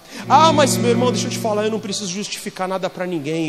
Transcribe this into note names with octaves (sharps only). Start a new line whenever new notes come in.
A#2 F#3